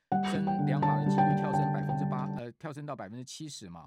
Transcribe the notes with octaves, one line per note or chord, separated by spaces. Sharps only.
G3 F#5
G3
G5
D3
D3 A5
G3
G5
G3
D3 G5
D3
G5
G3